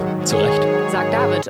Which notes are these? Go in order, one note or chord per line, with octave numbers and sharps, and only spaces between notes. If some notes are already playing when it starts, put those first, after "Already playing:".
Already playing: G#2 D#3 F#3
G#4 C#5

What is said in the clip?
Zu Recht. Sagt David.